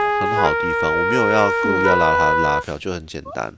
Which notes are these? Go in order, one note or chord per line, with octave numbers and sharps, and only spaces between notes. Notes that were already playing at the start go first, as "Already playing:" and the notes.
Already playing: G#4
B4
A#4
B4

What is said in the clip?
很好的地方，我没有要故意要拉他拉票，就很简单。